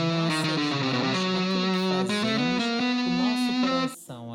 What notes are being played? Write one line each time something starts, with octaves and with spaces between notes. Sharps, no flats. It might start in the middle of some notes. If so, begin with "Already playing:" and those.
Already playing: E3
D#3
D#3
D3
C#3
C3
B2
C3
F#3
G#3
A3
B3
A#3
B3
C4